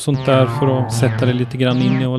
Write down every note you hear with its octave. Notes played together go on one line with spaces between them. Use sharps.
C3
A#2
D3
A#2
A2
A#2
A2
A#2
D#3
G3
D#3